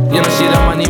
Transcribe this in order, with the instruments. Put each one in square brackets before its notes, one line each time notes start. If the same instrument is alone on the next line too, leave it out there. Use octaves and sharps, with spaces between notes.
[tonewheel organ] B2 D#3 G3 [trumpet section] G#3 C#4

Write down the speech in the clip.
You know, see the money